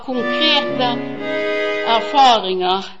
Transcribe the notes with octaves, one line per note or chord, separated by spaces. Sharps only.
B3 F4 D5
C#3 G#3 B3
D#4 G#4 B4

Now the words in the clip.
konkrete erfaringer